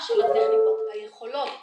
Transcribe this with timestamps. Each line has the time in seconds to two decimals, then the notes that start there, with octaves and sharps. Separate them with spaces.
0.09 A#4
0.16 G#4
0.22 F5
0.29 C#5
0.35 A4